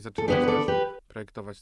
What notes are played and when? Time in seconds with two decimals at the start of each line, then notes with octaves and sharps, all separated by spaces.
0.18 A4
0.28 D3 B3 D4 G4
0.43 B4
0.48 A4 D5
0.68 G4 B4